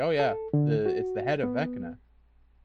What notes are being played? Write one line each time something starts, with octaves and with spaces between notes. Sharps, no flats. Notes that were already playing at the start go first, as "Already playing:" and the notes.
A4
D3
F#4
B3